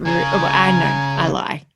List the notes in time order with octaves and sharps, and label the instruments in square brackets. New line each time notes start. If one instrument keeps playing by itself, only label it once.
[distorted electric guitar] C#3 [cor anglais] G#5 [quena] A#5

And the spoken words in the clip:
Re- oh, I know I lie.